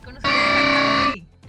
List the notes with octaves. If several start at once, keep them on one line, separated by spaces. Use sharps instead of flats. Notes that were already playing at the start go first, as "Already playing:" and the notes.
C#4 D5